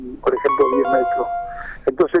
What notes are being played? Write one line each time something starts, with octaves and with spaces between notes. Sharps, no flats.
B5
C#6
C6
B4
F5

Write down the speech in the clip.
por ejemplo, 10 metros. Entonces